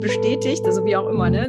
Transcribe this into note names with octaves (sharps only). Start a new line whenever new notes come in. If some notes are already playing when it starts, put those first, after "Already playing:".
Already playing: A2 G3 B3 A4
B4
A4
A4
E2 C3 F#3 A3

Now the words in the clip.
bestätigt, also wie auch immer, ne?